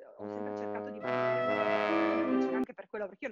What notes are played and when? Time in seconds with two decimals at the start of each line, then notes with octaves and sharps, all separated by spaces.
0.20 G#2
1.04 B2 E5
1.46 G#2
1.88 E4 D5
2.26 C4 G4